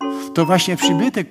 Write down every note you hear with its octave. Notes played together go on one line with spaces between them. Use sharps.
C#4 F#4 A4 C#5 C6
A#5
C#4 F4 A#4 C#5 A5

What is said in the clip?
To właśnie przybytek